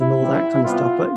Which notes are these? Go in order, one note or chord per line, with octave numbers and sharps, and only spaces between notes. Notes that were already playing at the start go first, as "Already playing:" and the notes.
Already playing: E4
C3 G3 B3
C3 G3 B3 F4